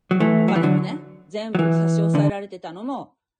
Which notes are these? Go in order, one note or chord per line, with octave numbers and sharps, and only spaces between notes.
F#3
E3 A3
F#3
E3
D3 F#3
F#3
E3
D3